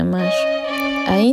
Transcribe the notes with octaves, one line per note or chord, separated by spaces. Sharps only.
C#4 D#5
C#4 D5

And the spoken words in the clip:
amar Ahí